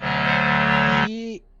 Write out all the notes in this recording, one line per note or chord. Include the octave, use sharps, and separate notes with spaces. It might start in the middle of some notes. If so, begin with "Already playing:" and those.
Already playing: D2 D3 F#3 A3
C5
C#5